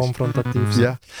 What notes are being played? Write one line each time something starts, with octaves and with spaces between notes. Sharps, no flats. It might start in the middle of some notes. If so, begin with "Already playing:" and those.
D3
C#3
B2
G#2